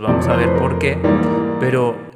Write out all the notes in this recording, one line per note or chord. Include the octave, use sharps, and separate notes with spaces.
F2 C3 E3 A3 D5
C#5
C5
B4
A#4
G#2 E3 G3 A#3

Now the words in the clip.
vamos a ver por qué, pero